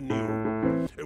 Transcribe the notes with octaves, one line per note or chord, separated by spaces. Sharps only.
A2
A2
A2
E3 C4